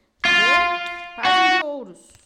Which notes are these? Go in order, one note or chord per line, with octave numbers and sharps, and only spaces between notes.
F4
F#4